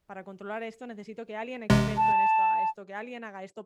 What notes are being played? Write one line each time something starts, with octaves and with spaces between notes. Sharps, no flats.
A1 C3 G#3
A5